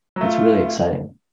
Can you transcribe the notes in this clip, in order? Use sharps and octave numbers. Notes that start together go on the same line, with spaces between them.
F#3
A3 F4